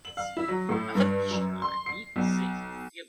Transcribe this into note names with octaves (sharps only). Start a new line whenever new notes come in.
F#7
F5
E4
F#3
A2
G2
F#2
C6
C7
B1